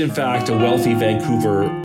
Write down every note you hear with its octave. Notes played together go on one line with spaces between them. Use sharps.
G#2
F#4
G#2
F#4
F4
D#3
D#3
F3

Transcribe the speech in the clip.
in fact a wealthy Vancouver